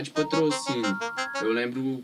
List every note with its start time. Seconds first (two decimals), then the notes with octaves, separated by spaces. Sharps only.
0.16 D#4 A#5
0.33 C#4
0.49 C4 C#6
0.67 C#4
0.83 C4 F6
1.01 A#3
1.17 C4 G#6
1.35 C#4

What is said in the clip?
de patrocínio, eu lembro